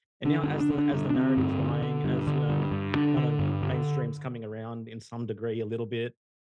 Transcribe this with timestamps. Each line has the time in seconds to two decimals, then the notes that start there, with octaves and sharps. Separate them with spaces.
0.25 D3 D4
0.44 D4
0.47 G2
0.60 D4
0.70 D3
0.78 D4
0.93 G2
1.10 D4
1.15 D3 C4
1.37 G2
1.59 D3
1.82 D3
2.04 G2
2.27 D3
2.49 G2
2.71 G2
2.94 D3 D4
3.17 D3
3.39 G2
3.62 D3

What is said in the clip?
and now as the as the narrative's dying as you know kind of mainstream's coming around in some degree a little bit